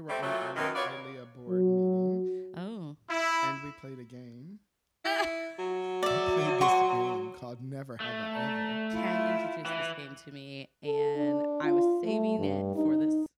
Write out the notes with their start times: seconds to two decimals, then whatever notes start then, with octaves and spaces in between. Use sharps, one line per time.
0.09 G3 A3 C4
0.22 A#2 F#3 A3
0.56 F#2 B2 D#3
0.74 F4 F#4 B4 C#5 D5
1.49 F#3
3.09 E4
5.05 E4
5.58 F#3
6.03 D5 E5
6.61 F#5 C6 C#6
8.00 A3
8.34 D5 A5 A#5
8.92 E4 F4
9.66 E3 E4
10.86 A4
11.16 D4
11.64 F4
12.05 A3
12.38 G2
12.76 D#4